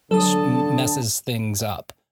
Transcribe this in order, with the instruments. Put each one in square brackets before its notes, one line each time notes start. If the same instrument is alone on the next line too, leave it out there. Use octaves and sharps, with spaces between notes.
[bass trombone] D3 [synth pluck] F#3 [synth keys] A4 D#6 [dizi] A5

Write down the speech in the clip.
messes things up